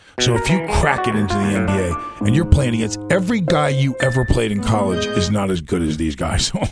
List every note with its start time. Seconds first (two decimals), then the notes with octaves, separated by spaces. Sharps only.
0.18 B2
0.36 A#4
0.49 E3
0.68 G#3
0.83 D5
0.98 F#4
1.12 D#2
1.30 F4
1.44 D#2
1.55 A2
1.68 D4
1.91 D6
2.21 G#2
3.48 C5
4.00 A6
4.57 A2 B3
4.90 G#2 G#3 D#5 G6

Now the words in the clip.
So if you crack it into the NBA and you're playing against every guy you ever played in college is not as good as these guys.